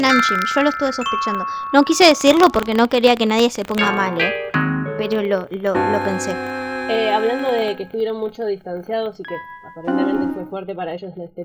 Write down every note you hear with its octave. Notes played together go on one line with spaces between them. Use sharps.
E6 F6 G6 A6 C7 D7
C#6 E7
B2 F3 A4 C#5
G4 G#4 A#4 D5
D#2 D#3 F#3 G#3 C4
A4 C#5
G2 C4 F#4 G#5
B5 G#6
C4 C#4 D#4 F4 F#6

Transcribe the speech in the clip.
Namjim. Yo lo estuve sospechando. No quise decirlo porque no quería que nadie se ponga mal, ¿eh? Pero lo, lo, lo pensé. Eh, hablando de que estuvieron mucho distanciados y que aparentemente fue fuerte para ellos este